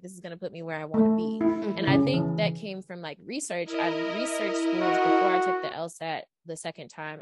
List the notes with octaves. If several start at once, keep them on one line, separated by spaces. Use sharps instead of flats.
A3
E4
C#3
E3
E4 A#4 D#5
F#4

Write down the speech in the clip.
this is going to put me where I want to be. Mm-hmm. And I mm-hmm. think that came from like research. I researched schools before I took the LSAT the second time.